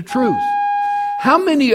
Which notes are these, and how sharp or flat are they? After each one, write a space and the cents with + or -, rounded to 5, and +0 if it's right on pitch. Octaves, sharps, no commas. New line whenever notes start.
G#5 -25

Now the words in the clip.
truth. How many